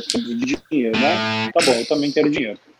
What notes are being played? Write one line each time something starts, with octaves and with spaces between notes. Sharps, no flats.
A2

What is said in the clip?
De dinheiro, não é? Tá bom, eu também quero dinheiro.